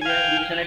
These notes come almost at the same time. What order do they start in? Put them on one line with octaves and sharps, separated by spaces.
G#5 F5 G5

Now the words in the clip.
dia, misalnya